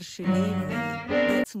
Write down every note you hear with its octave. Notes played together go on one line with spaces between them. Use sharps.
G2 F#3
A#3
B3 C4 D4 G#4 A#4